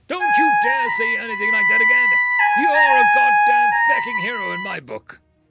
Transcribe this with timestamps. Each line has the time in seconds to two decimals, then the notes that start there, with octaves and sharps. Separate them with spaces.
0.20 G#5
0.64 A#5
0.78 A#5
0.86 B5
1.29 B5
2.40 G#5
2.61 G#5
2.74 A#5
2.86 G#5
3.71 A#5
3.93 B5
4.15 B5